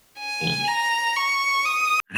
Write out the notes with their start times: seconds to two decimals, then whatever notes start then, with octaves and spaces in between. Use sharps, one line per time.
0.19 G#5
0.67 A#5
1.16 C#6
1.65 D#6